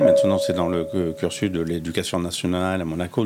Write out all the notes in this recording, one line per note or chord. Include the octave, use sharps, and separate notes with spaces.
C#5 D#5